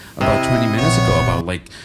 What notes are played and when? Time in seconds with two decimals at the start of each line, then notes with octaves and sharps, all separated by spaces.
0.21 C3 E4 D#5
0.77 A#1 B3 C#5